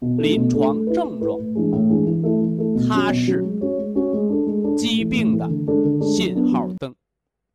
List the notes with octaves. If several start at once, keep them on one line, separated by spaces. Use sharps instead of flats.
B2
A3 D4 A4
B2
A3 D4 A4
A3
E4 B4
A3
E4 B4
A2
E3 G#3 D4 G#4
A2
E3 G#3 D4 G#4
E3
A3 E4
E3
A3 E4
B2
F#3 C#4 F#4
B2
F#3 C#4 F#4
G#3
C#4 F#4 C#5
G#3
C#4 F#4 C#5
G#3
D4 A4
G#3
D4 A4
A2
E3 A3
A2
E3 A3
D3
G#3 D4 A4
D3
G#3 D4 A4
F#3
B3 D4
F#3